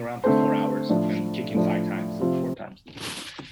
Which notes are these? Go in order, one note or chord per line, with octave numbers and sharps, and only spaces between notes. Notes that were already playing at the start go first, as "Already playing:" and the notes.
D3 A3 C4 A4 C5
A2 F3 D4
A2 F3 D4
C3 F3 C4 F4